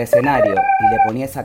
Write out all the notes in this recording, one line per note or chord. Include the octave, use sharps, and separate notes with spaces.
D5
A5
D#5
D#5
G5